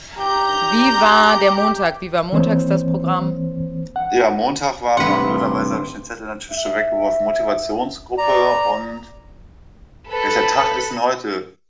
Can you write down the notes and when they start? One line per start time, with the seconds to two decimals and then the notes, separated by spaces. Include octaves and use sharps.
0.19 G4 A#5 G6
2.32 E3 A#3 C4 C5 C#5
3.96 F#5
4.97 D2 G2 C3 B4 F#5 C6
6.51 E5
8.18 D5 A#5
10.08 A4 B4 B5